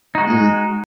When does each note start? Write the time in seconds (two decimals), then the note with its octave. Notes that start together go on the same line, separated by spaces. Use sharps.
0.15 D#4
0.18 F#4
0.21 G#3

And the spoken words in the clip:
مم.